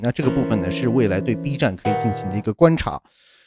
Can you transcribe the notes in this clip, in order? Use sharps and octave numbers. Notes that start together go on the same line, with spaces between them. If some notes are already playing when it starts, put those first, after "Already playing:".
E3 F3 C#4 A#4
A#2 D#3 G4 B4 F#5